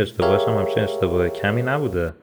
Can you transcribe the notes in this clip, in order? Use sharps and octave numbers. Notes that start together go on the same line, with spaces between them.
G4 G#4 A#4 C#5 E5 F5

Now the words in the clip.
اشتباهش هم همچین اشتباه کمی نبوده.